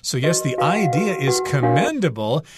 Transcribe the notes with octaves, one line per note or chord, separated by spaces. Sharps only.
F#4 B4 D#5
F#4 B4 F5
F5
F#5
F#4 B4
F#4 B4 F#5
D4 F#4 A#4 C#5 F5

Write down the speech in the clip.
So, yes, the idea is commendable.